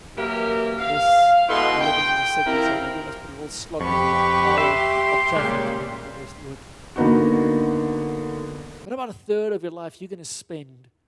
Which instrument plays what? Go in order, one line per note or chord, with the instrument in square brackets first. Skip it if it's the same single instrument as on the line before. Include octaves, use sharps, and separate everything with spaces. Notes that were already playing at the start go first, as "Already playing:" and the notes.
[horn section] F#2 E3 A#3 G4 A#4 E5
F5
B2 G#3 E4 A4 B4 C6
G5
C3 F3 C4 E4 A#4
[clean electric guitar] F2 [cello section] G4 [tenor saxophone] B4 [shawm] C#6
[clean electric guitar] E5 [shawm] C6
[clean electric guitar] A#2 G3 G#3 [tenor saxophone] C#3
[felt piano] D3 A#3 B3 D#4 F#4